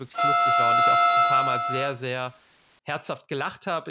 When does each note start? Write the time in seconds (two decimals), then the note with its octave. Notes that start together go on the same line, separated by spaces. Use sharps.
0.16 F5 E6